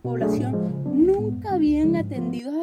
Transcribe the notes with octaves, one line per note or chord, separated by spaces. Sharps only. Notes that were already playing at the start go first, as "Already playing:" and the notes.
B2
F#3 A3 D4 G#4
A2
F3 G#3
C#3
F#3 B3 D4
B1
A2 G#3 B3
F#2
D3 G#3 C#4 F#4
C#2
C#3 F3 G#3 D4
G#2
F3 B3 F4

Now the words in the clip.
población nunca habían atendido